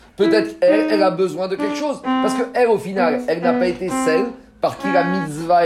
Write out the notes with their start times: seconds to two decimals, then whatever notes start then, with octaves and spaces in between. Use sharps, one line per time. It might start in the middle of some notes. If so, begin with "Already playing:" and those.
0.22 E4
0.68 D#4
1.59 D4
2.05 C4
2.96 B3
3.42 B3
3.89 C4
4.80 C#4